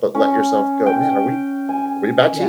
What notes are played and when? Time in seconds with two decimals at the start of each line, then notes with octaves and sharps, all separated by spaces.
0.15 C#4
0.86 G5
1.69 G#5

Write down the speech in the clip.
but let yourself go. Man, are we are we a bad team?